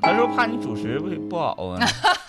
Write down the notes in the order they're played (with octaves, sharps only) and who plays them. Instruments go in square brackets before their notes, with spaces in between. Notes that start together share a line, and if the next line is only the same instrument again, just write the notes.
[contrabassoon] G#2 [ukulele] C#4 E4 G5 [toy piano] G#5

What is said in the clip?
他说怕你主持不不好啊，